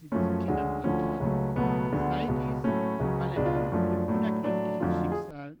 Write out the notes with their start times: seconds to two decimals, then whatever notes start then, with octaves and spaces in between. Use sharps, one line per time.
0.12 F#2 F3 A3 C#4
0.48 D2 D3 G#3
0.84 D2 D3 F3 A3 C#4
1.20 C#2 C#3 F#3 A3
1.56 C#2 B2 F#3 A3 B3
1.92 D2 D3 G#3
2.28 C#2 B2 G#3
2.64 A2 F#3 A3 C#4
3.00 C#2 C#3 F#3
3.36 C#2 B2 G#3 D4
3.46 F4
3.55 D4
3.72 F#2 F3 A3 D4
4.08 A2 F#3 A3
4.44 A2 F#3 A3 D4
4.80 F2 D3 F#3 A3 F4
5.12 G#4